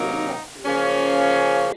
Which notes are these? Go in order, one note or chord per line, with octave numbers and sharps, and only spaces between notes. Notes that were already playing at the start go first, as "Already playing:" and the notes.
Already playing: C3 D#3 F#3 A#3 D#4
C#3 F3 A#3 C#4